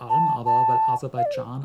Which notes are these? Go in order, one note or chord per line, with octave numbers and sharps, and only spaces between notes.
A5
A5
F5
D5
C5